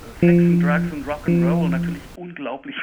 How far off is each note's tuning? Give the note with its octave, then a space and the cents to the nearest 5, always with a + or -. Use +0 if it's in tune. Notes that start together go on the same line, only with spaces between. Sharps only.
F3 -15
F3 -30